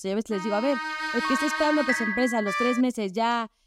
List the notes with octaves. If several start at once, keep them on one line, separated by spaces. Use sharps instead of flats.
D#4
C#6
G#6 B6
D5